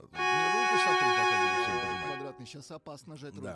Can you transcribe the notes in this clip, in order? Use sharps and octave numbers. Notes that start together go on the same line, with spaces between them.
F#4 G#5